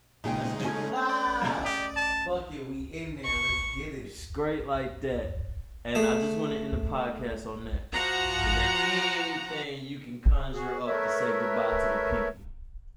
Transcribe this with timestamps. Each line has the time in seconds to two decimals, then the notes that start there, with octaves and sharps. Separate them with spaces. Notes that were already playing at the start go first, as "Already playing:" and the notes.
0.24 A#2 C#3 G#3 D#4 G#4 G5
0.64 A3 C#4 G#5 G#6
1.09 D5 G6
1.65 G4 D#5
1.96 A5
3.24 C#6
5.95 A3 G#4
7.93 F3 F#4 F#5 A#5
10.53 F#4 G#4
10.87 A3 A#4 B4 C#5 E5